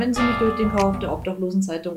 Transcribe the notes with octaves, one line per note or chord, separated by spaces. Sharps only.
E1 A2 G#4 D5 F5
A#1 E2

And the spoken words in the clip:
wenn Sie mich durch den Kauf der Obdachlosenzeitung